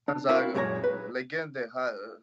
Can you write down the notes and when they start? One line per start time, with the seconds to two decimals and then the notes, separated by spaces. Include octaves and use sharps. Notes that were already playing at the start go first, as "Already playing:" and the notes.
0.08 D4
0.29 C4 E4 F#4 A#4 E5 F5
0.54 F#2 A#2 G#3 A#4 C#5 A#5
0.84 B4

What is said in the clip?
kann sagen? Legende,